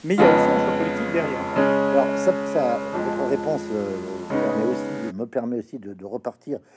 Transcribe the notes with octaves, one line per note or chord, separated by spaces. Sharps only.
F2 C#3 G#3 B3 F4
C#3 G#3 C#4
F2 F3 G#3
C#3 G#3 B3 D#4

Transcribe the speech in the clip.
mais il y a aussi un choix politique derrière. Alors ça, votre réponse euh, permet aussi, oui, me permet aussi de, repartir